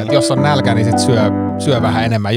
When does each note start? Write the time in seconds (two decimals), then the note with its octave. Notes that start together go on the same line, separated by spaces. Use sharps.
0.08 E4 D5
0.37 G2
0.64 G2
0.92 B3 F#5
1.20 G2
1.49 G2
1.76 E2